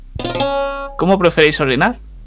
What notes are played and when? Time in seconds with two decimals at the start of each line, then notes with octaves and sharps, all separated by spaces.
0.19 B3
0.24 F4
0.30 A#4
0.35 F3
0.40 C#4